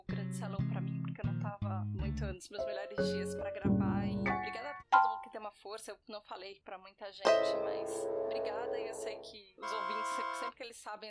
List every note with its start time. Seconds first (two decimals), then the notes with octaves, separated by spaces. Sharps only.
0.09 C3 F#3
0.58 C3 E3 G#3
1.24 A#2 D#3 F3
1.61 G#2
1.98 C#2 D3 F#3 A3
2.59 C5 E5
2.98 F#1 G#4 C#5 F#6
3.39 D5
3.64 G1 C#2 G2 A#2
4.26 F#5 G#5 C#6 A6 B6 C#7
4.92 G5 A5 B5 C6 F6
7.25 C#2 A2 C5 D#5 E5
9.63 E4 C5 F5 C6 C#6